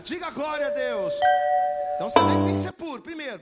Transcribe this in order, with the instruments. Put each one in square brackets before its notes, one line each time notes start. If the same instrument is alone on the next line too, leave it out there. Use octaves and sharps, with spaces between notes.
[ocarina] D5
[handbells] F#5 G6
[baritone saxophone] G2 [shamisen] E4